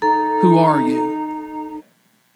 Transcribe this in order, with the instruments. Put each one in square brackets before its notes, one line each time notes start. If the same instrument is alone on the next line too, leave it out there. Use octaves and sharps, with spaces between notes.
[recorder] D#4 [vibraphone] A4 [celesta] A#5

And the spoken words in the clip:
Who are you?